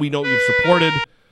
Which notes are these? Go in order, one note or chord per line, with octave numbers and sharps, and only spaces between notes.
B4
A#4